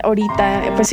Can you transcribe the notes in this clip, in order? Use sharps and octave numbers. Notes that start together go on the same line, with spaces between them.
A#5
C3 C6
G3 A#3 A#5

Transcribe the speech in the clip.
ahorita pues